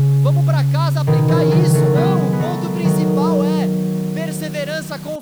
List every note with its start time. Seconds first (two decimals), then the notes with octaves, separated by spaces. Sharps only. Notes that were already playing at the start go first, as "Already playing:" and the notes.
Already playing: C#3
1.07 B2 D#3
1.29 C#3 E3
1.51 D#3 F#3
1.74 F#3 A3
1.96 G#3 B3
2.33 B3
2.40 F#3 A3
2.84 D#3 F#3